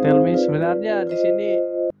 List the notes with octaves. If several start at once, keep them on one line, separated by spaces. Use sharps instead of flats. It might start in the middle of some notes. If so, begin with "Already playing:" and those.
Already playing: C4 D#4 G#4 C5 F5
F4 B4 D5
F4 C5 D#5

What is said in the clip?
Tell Me. Sebenarnya di sini